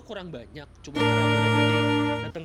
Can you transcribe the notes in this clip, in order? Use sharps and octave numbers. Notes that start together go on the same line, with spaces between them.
A2 D4 A#4